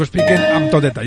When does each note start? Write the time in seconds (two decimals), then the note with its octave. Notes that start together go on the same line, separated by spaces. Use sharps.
0.18 D#5
0.27 A5
0.36 D#4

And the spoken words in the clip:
ho expliquen amb tot detall.